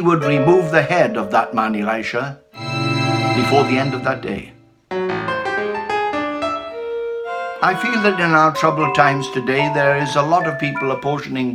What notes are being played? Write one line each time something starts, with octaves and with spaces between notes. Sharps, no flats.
A4 C#5 D#5
A#2 C#3 E4 G5 E6 C7
F#3
A1
C5
G4
G#3
A5
G#4
D4
E5
A#4
C5 F5
E4 F#5 C#6
C#5 C6
G4 F#5 B5 C6 C7 E7
E5 A5 A#5
A5 G#6
E5 A6
B5 F6 D7